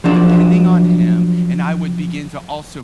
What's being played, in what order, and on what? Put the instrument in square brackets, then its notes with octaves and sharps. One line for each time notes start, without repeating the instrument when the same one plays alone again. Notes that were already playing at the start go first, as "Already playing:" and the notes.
[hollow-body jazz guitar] F3 F#3 D4